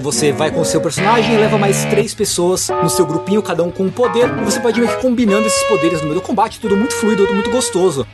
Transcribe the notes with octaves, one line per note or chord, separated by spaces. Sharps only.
G#2 A#3 F#4
C4 A#4 C#5
D2
F#4 D5 A5 D#6
A#4 G#5 C6 C#6 D#6 A6
G#1 C#3 D4 G#4 G6 D7
A3 A#3 C4 F4
C5 G#5 G#6
G3 F#6 C#7
G#4 B4 D#5 E6
C#5
A#4